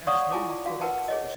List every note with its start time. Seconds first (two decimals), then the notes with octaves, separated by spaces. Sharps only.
0.07 C#5 D5 F5 F#5 C#6 D#6
0.31 E4 F4 G#5 A5 D6
0.66 F#4 F5
0.81 A#4 B4 F#5 G5 A5
1.08 G#4 C#5 D#5